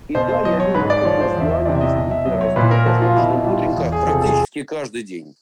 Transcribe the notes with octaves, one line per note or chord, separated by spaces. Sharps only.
B2 C5
C5
F#3 D#5
C#5
G#2 B4
D5
F3 C#5
C5
E2 E5
D#5
C3 E3 D5
E5
D#5
B2 D#5
E5
F#3 D#5
C#5
A#2 B4
A#4
F3 F#4
F4
B2 E4
G3 F4
E2
G#4
C3 F3 A4
A4
G#4